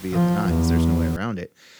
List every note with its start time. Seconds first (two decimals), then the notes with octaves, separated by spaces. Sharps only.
0.13 F3
0.48 E2